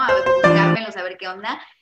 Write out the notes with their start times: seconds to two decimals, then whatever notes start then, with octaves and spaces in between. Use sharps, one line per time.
0.09 C5
0.26 C5
0.44 E3 G3 D4 F4 C5 D5